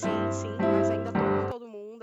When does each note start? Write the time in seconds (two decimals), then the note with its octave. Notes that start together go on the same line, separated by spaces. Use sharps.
0.02 G2 G3 C4 E4 C5
0.59 G2 G3 C4 E4
1.15 G1 G2 D3 G3 C5